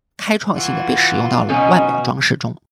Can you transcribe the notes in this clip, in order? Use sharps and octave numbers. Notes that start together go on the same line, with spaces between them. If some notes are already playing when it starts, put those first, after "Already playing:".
E3 F4 F#4
B2 C#4 D#4 F#4